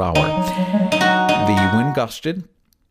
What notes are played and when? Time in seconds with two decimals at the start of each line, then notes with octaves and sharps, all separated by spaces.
0.15 D#3 D#4
0.36 F#3
0.57 F#3
0.73 G#3
0.79 F#3
0.92 D#4
1.01 F#4
1.29 D#4
1.57 F#4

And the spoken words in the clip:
hour. The wind gusted